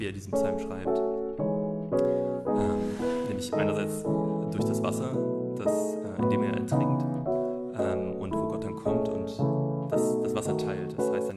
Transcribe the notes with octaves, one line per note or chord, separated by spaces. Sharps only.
A3 C#4 G#4 C#5
A3 C#4 F#4 A4 E5
E3 G#3 D#4 G#4 C#5
B2 F#3 C#4 G#4 B4
G#3 B3 D#4 G#4 B4
B3 E4 B4
D#3 G#3 D#4 A4 D#5
E3 G#3 C#4 E4 A4
A2 E3 B3 F#4 A4
B2 F#3 A3 E4 B4
A3 D#4 G#4 D#5
A2 F#3 B3 F#4 B4
C#3 E3 B3 D#4
B3 F#4 C#5 E5
A3 C#4 F#4 B4 D#5
D#3 A3 E4
A3 C#4 G#4 D#5
C#3 E3 A3 E4
B2 A3 D#4 A4 D#5
D#3 A3 D#4 F#4
A3 C#4 F#4 B4